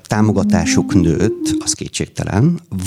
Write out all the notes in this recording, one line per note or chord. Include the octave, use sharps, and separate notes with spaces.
G#3
B3
G#3
C4
D4
F4
D#4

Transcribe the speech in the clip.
támogatásuk nőtt, az kétségtelen.